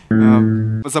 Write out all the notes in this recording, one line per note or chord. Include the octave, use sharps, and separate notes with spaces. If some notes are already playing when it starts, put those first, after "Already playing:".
A2